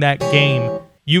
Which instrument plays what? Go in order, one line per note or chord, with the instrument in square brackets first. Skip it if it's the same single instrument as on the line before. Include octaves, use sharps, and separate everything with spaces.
[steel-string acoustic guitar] D2 E3 G#3 G4 C#5 G#5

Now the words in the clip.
that game you